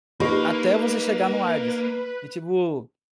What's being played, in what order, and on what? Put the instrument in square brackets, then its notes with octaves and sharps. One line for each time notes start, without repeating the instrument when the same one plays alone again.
[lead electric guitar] A#3 [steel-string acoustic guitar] D#4 [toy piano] F4 G4 [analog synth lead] B4